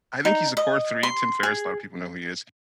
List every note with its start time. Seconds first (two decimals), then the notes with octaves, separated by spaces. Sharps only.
0.25 D#4
0.57 D#5
1.03 C6
1.43 G#4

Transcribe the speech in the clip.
I think he's a core three. Tim Ferriss. A lot of people know who he is.